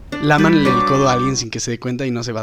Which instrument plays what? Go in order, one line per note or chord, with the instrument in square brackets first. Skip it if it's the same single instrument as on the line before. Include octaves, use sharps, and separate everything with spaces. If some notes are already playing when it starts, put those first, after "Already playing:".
[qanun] D4
[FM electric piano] G3 G6 A6 [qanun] B4
[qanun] F#3 D4 [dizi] D6